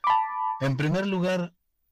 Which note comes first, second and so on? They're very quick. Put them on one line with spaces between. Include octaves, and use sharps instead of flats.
D6 B5 A5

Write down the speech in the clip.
En primer lugar,